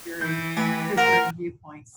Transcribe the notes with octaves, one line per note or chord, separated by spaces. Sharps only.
E3 G6
A3 G4 B4 G#5
A#4 C5 F#5 A#5